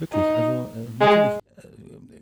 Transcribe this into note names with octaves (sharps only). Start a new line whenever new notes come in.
D#4
G#3